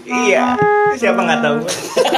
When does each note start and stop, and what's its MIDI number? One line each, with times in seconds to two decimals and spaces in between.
0.07 0.29 59
0.34 0.55 59
0.57 0.91 68
0.98 1.60 58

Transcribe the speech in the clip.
Iya. Siapa nggak tahu?